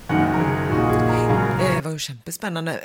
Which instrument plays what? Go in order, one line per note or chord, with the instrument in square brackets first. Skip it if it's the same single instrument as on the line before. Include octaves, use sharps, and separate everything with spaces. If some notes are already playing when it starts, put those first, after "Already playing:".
[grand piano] F#1 F#2 D#3 F#5
A#4
G#4
A#1 A#2 A#3 D#4 F#4
G#4
A#4
F#2 C#3 F#3 C#4 G#4
A#4
C#5